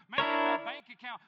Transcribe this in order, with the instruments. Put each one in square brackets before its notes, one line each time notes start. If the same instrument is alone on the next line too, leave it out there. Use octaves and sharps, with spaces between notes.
[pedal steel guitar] D4 E4 A#4 C#5